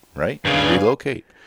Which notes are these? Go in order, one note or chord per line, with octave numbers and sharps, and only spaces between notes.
G2 C#3 D4 B4 F5 G#5